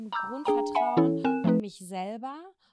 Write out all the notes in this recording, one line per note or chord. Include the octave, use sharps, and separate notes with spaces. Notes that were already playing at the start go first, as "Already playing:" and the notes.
A#5 B5 D6 E6 G6
D4 G#4 G5 A#5
E5 F#5 G#5 B5 C#7
E3 C#4 E4 A4 C#5
C4 A#4 G#5 F#6 E7
F3 A3 C4 D#4 B4